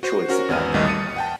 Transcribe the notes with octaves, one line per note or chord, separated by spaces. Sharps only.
F#4 C5
C#4 F#4 A#4
G#1 E2 B3 F6 D#7
A1 D#2 A2 D#3 G3 D#5
D#6 A6 C#7 D#7
F#5 G5 A5